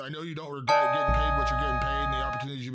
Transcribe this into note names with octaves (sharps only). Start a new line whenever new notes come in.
D5 D#5 G#5 A5 D#6 C#7
A#1